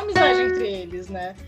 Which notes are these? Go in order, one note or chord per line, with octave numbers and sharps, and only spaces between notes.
F#4